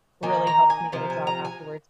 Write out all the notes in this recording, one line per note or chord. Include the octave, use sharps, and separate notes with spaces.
D#3 A#3 D#4 G#5
A#5
G#5
C3 F3
G#5
A#5
G#5